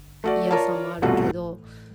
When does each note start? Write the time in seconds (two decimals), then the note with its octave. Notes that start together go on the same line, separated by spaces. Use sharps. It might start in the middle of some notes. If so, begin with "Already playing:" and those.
0.24 A3 F#4 D5
0.51 F4 A#4 C#5 D5 A5
1.02 D#1 C2 B2 A3 F4 F#4